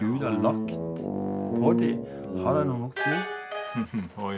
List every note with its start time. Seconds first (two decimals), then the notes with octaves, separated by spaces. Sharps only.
0.19 A2
0.65 E2
0.98 G1
1.50 A#2
1.91 C#2
2.29 F#2
2.96 G4 D#5 G#5
3.11 G#4 D5 F#5
3.51 D#5 G#5